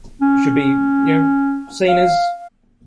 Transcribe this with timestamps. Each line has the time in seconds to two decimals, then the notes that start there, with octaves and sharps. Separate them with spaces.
0.21 C#4
1.88 F5